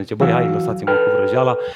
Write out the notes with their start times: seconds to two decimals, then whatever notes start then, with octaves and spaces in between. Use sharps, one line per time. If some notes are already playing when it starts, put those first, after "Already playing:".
0.20 E3 F#3 F#4 F5 E6
0.87 A4 B4 G5 F6